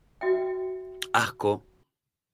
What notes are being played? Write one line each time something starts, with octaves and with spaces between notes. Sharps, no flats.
F#4 E5 G5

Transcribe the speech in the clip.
Asco.